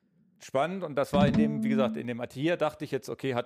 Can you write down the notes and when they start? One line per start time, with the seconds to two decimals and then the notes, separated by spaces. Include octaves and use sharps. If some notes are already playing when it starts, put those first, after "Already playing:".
1.14 G3
1.20 C#3
1.27 B3
1.34 A3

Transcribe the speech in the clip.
spannend. Und das war in dem, wie gesagt, in dem hier dachte ich jetzt, okay, hat